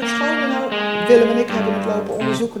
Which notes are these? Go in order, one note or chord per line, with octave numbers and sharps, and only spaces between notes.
A#3
G#3
G2
C3